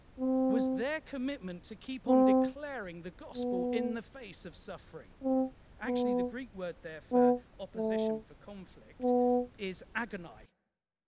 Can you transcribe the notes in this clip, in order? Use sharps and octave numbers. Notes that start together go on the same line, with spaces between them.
C4
C4
B3
C4
B3
B3
A3
B3